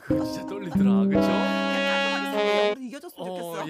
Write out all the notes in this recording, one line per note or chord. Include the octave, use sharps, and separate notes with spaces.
C4 D#4 C5
G3
C#4 D#4 B4 E5
G#3